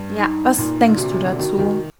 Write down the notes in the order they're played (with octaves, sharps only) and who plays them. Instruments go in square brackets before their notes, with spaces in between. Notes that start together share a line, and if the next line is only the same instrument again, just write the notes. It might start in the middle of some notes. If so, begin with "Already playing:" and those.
Already playing: [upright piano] G2
[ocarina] D#4
[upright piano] A#2 [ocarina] D#4
[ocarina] D4
[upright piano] D3 [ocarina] D#4
[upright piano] C3 [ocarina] F#4
[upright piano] C3
D3
[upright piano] D#3 [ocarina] F#4
[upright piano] D#3